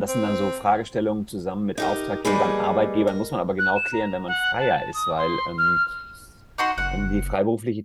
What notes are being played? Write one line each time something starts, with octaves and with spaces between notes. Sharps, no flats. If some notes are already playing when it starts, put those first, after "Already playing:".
C4
D#4 G4 A#4
G3 G#3 A#3 D#4 G#4 B4
A#4
F#6
E7
A#5
F#5
A5
D#6
C6
F6
D#4 F#4 C6
F#1 F#5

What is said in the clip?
Das sind dann so Fragestellungen zusammen mit Auftraggebern, Arbeitgebern, muss man aber genau klären, wenn man freier ist, weil ähm, die freiberufliche